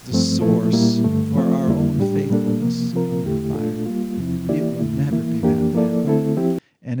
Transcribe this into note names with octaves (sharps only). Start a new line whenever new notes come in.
G2 F3 A3 C4
A#2 F3 A3 E4 A4
A#2 G3 A#3 E4
G2 D3 A3
F3 A3 C4 F4
F2 D3 G3 A#3 E4
A2 G3 D4 G4
A#2 G3 A#3 D4 A4
C3 F3 A#3
C3 F3 C4 F4 A#4
E2 D3 A3 E4 G4
A#2 A3 D4 F4 A4
G3 A#3 F4
E2 C3 F3 C4 E4
E3 A#3 E4 G4 D5
F2 D3 A3 E4
E3 A#3 E4
F2 E3 A#3 D4 G4
F3 A#3 E4 A4 D5
D3 A3 C4 E4 A4
F3 C4 E4 G4